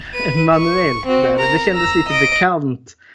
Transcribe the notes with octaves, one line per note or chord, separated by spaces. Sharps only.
B4 D#7
C#6
C4 F#4
A#4 A#5
A#5 E6
D#5 D7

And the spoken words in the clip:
manuellt där. Det kändes lite bekant.